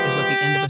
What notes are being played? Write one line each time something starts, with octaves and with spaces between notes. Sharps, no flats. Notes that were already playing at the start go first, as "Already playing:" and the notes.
Already playing: F3 G#3 B3 G4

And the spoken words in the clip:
is what the end of a